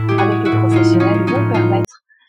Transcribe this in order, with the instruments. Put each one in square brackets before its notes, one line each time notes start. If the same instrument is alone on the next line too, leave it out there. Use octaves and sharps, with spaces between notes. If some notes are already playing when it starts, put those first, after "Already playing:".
Already playing: [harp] A2 E4
G#3 G4
F#4 G#4
G#3
E4 F#4
A2
G#3 D#4 F4
F3
C#4 D#4
G#3
C#4 D#4
A2
A2 D#4 F4